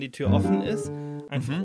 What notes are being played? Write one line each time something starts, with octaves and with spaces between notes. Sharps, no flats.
G2 C#3 A#3
G3 C4 D4 E4 G4 F5
D3 G#4
D3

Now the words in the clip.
die Tür offen ist, einfach mhm.